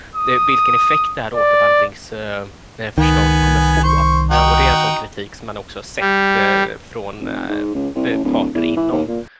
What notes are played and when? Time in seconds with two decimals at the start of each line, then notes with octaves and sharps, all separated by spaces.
0.16 D#6
1.34 D5
2.98 C#2 D#3 B3 G#5
3.42 C2
3.83 C5 C#6
4.31 D#4 F#4 G5
6.00 G3
7.20 F1
7.49 G#2
7.75 C#2
7.95 C2
8.09 A1
8.24 D1
8.55 E2
8.77 E3
8.92 D#2
9.08 A#2